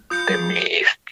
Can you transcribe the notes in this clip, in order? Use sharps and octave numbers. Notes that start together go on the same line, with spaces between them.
F4 D#6 G6 C#7
G#4